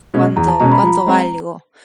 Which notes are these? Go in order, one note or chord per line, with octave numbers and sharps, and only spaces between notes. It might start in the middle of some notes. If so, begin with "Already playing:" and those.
B2 G#3 C#4
E2 A#5
A5
B2 G#3 C#4 A#5
B5
F3 A#5
G#3 C4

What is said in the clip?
¿Cuánto, ¿Cuánto valgo?